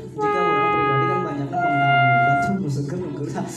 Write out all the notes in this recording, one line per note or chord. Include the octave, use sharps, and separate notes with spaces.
G#4
F5